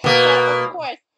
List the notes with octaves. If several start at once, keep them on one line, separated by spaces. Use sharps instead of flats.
B2 A#3